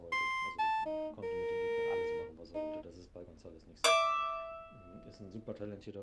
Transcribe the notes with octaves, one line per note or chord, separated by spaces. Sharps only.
C6
A5
D#4
A#4
D#4
E5 D6